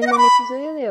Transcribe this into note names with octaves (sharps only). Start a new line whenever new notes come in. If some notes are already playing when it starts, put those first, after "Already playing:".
D#5
F#5
D6
B5